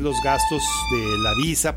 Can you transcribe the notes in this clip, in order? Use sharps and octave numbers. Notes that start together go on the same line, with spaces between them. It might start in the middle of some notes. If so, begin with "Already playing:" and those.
A5
D6
D#6